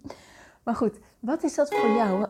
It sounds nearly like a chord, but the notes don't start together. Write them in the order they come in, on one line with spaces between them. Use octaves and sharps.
G#4 B4 C#4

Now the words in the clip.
maar goed, wat is dat voor jou?